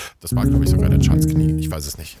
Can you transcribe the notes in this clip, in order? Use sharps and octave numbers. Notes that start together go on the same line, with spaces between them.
B1 B2
C#2 C#3
C#2 C#3
F#2 F#3
G#2 G#3
C#2 C#3
B1 B2
D#2 D#3
D#2 D#3